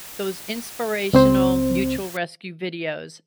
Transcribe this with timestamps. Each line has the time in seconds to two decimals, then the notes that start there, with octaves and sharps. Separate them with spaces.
1.13 C#2 C4 C5